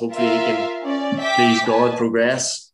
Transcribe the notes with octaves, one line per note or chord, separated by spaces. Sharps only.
F4 A#4 E5 F5
C#4 D5
E5 G5 D6 B6
B4 G#5 A5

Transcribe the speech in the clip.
Hopefully he can, please God, progress.